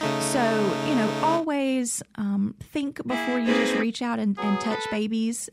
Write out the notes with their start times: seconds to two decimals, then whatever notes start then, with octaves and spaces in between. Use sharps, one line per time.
0.01 C#3 A3 D#4
3.09 A#3 E4 G#4
3.45 A#3 C4 D#4 G#4 B4 C5
4.38 F#3 B3 G#4
4.71 A4 B4